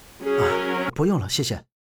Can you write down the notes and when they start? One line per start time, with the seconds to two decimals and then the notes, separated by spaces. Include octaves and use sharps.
0.22 F#3 C#4 G#4
0.51 A#4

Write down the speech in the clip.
：“啊，不用了，谢谢。